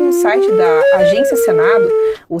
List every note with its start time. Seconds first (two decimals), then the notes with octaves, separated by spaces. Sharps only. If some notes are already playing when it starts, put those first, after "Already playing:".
Already playing: F4
0.32 G4
0.48 A4
0.65 A#4
0.81 C#5
0.98 D5
1.15 C#5
1.31 A#4
1.47 A4
1.64 A#4
1.86 A#4
1.90 A4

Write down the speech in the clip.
no site da Agência Senado o